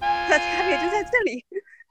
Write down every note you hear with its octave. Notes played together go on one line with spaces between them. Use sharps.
F4 G#5